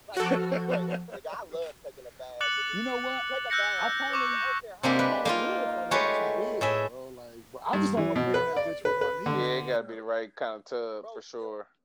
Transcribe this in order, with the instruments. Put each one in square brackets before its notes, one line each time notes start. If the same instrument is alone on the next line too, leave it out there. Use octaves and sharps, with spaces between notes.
[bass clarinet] F3 [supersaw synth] F#4 A4
[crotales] D6 F#6 A6 C#7 F#7
E6 F#6 G6 A#6 C#7
C#6 D6
[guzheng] C3 G#3 A#3 D4 G4
B4
A#3 D#4 F4
G#3 A3 G4 B4 C#5
A2 G#4 E5
[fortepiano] G2
E3
B2
B4
D5
B4
B4
D3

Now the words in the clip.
Like, nigga, crazy, nigga. I love taking a bath, nigga. You know what? take a bath. I probably- nigga. I don't care how. I probably hard would if I wasn't too big, bro. Like, bro, I just don't want to be in that bitch with with my knees. yeah, it gotta be the right kind of tub Bro, for sure.